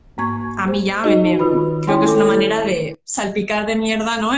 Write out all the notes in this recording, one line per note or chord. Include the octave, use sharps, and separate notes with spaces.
G#2 A#3 C#6 G#6
C5
D#4 F#4 G#4 D#5
D#3 F4 B4 B5
C#4 E4 C#5 G5 G#5 C6
A3 A4 D6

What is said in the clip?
a mí ya me, creo que es una manera de salpicar de mierda, ¿no?